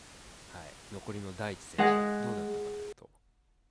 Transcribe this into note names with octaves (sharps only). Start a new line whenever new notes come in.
G#3 G#4 F#5